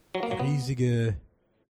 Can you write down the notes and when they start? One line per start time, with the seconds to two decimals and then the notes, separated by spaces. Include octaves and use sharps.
0.15 F#3
0.23 A#3
0.31 F#3
0.40 B3